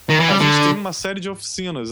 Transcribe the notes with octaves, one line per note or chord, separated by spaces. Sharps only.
D#3
E3
G3
D3